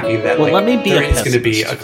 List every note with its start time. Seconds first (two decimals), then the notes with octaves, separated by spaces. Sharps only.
0.03 E4 C#5
0.24 E4 B4
0.35 D#4
0.45 B4
0.67 C#4
0.98 E4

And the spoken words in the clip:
thinking that Well, like, let me be there a is going to be a pessimist